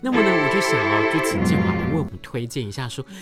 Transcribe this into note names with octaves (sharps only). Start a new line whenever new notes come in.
E4 G4 A4 C5
F2 G#2 B2 F#3 F4 G4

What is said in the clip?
那么呢，我就想哦，就请建华来为我们推荐一下，说